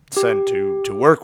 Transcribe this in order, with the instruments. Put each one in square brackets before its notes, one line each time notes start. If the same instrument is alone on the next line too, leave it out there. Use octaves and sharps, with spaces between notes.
[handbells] G4